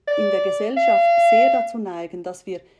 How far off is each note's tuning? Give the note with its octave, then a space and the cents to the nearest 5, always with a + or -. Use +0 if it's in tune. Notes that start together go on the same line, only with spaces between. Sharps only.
D5 -15
F5 -35